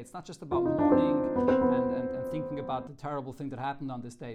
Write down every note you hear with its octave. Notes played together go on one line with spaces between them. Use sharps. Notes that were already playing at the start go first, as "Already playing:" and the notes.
F4
D#4
D4
C4
B3
C4
B3